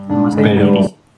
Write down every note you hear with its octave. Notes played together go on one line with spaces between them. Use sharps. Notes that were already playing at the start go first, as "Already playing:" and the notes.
Already playing: G2
G#2 D4
G#2 G#3
G#2 G3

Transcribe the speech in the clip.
pero